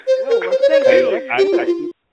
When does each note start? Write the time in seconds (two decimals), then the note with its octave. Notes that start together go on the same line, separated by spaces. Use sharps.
0.07 C5
0.29 A#4
0.51 C5
0.61 C#5
0.72 C#5
0.83 C5
1.38 G4
1.52 F4
1.66 F4